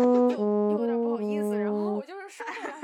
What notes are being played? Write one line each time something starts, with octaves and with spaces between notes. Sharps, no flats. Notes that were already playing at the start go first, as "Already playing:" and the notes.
Already playing: B3
G#3
A#3
G#3